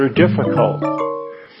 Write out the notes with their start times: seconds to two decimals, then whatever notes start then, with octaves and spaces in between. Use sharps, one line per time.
0.17 A2 C3 F#3 G#3
0.43 C#4 E4 B4 D5
0.56 D3 G#5 E6
0.82 D#4 C#5 D5 E5 A5 D6
0.98 A#4 C#5 C6 C#6